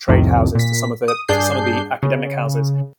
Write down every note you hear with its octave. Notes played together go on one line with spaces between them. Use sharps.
C2 F2 A2 C3 D#3 F3
A#2 B6
D#6
G2 D4 G#4 G6 C7
C#3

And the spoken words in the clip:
trade houses to some of the, to some of the academic houses.